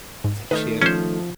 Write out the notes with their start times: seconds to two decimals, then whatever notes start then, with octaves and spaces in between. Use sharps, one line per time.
0.24 G#2
0.51 D#3 A3 B4 D#5 G6
0.82 F3 C#4 C5